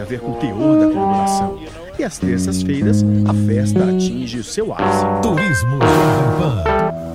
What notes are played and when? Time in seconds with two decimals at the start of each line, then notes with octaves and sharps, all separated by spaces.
0.22 A#2
0.60 D#4
0.96 G3
2.22 F#2
2.82 G#2
3.76 F#3
4.79 G2 F#3
5.37 C5
5.81 A#2 D#3 E3 F#3
6.66 G3 A4